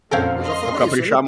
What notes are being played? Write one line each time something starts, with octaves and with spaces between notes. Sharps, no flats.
F2 A#2 D3 C4 C#4 A4 A#4 F5
D#5 C6 F6